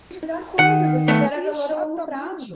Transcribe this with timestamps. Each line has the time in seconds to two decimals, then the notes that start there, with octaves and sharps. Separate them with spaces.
0.59 D#3 F#5
1.08 A3 B3